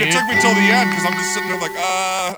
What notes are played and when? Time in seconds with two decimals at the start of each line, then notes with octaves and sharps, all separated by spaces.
0.06 A5
0.32 G3 E4 F#4 G4 A5 B6